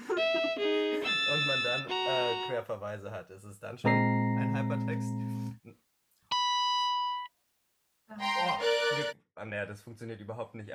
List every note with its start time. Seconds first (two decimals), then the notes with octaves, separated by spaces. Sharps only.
0.17 E5
0.59 D#4 G#4
1.03 E6 A6
1.88 F#4 A#5
3.84 A#2 G#3 C4 A#5 A#6 C7
6.32 B5
8.21 G5 A#5 C6
8.59 A#4 D5 F#6